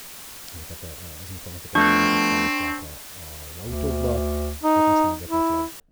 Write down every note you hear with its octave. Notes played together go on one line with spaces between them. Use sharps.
F3 A3 B3 C4 D4 C#6
D2
D#4
E4